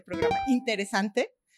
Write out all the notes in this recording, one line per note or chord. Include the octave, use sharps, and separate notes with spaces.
E4
A#4
G5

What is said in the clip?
programa interesante.